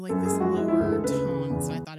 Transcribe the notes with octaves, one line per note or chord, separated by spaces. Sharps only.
F#2 A4
G#4
G#3
F#4
G#3 E4
E4
D2 G#4
A4
C#3 B4
C#3
E2